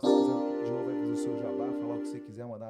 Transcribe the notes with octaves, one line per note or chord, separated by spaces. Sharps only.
C4 D4 F4 G4 A#4 D5